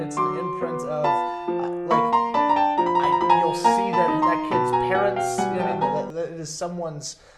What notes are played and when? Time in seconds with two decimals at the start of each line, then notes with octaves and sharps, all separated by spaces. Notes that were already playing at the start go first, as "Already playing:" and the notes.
Already playing: D3
0.17 F#3 C6 D6
0.61 B3
1.04 F4 A5 B5
1.48 F3
1.91 A#3 B5 C#6
2.13 A#5 C6
2.34 D4 A5 B5
2.49 A#5
2.56 G5 A5
2.78 F3 A#5
2.86 B5
2.95 A#5
3.03 B5
3.12 A#5
3.21 F3 B5
3.29 G#5 A#5
3.64 A#3 G#5 A#5
3.93 A5 B5
4.08 D#4
4.22 A#5 C6
4.51 B2 A5 B5
4.73 G#5 A#5
4.94 B2 F#5 G#5
5.16 F5 G5
5.38 G3 F#5 G#5
5.60 G5 A5
5.81 B3 G#5 A#5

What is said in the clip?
It's an imprint of uh, like. I, you'll see that that kid's parents. You know, what I mean, that, that it is someone's